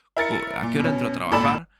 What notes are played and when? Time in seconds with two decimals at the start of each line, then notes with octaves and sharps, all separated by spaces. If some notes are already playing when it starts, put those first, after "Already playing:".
0.17 E4 A#4 A6 C#7
0.63 A#2
0.80 B2 C#4
1.32 G#1 A#2 A4 D5 B5 E7